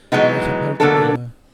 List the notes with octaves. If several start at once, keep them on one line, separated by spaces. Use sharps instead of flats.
E3 F#3 G#3 B3 D#4
D3 F#3 A#3 B3 D4 A4